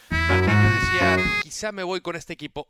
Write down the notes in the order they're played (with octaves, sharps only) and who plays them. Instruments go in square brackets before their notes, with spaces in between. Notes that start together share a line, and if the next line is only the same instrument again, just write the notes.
[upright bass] E2 [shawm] E4
[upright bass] F#2
[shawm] E4
[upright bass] G#2 [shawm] F#4
[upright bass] B2
E2
F#2
[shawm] G#4
[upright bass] C#3